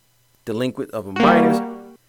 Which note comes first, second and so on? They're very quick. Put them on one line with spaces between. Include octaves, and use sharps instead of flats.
F#4 A#3 G3 G4